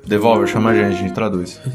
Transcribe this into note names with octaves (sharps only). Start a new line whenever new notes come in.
G#2
F4
B3
F4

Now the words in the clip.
Devolver, chama a gente, a gente traduz.